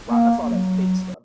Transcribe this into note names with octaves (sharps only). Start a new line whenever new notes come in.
A#3
F#3